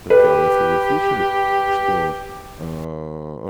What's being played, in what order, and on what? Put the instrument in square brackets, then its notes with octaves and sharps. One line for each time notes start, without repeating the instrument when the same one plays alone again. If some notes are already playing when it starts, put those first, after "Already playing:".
[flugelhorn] G4 [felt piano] B4